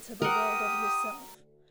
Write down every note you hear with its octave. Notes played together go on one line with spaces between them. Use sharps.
G4 A#4 F#5 D#6